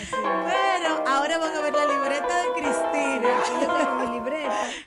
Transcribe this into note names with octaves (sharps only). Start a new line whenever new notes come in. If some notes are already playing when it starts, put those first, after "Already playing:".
C5
C3 E3 G3 C#5
C5
D#3 G3 A#3
C#3 F#3
D5
D5
C#5
C#3 F3 A#3
B4
B4
C3 E3 A3 A#4
A4
A4
A#4
D3 F#3 A#3 B4
A4
E4
F4
B2 F#3 A#3
C3 D#3 G#3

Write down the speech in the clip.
Pero ahora van a ver la libreta de Sí, Cristina. aquí yo tengo mi libreta.